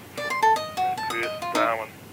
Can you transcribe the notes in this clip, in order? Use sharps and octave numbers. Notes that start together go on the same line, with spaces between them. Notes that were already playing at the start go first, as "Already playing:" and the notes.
D5
C6
A4
D#5
F#4
A5
D#6
D#5
F4
D#4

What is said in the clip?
from you know, Perth, Darwin,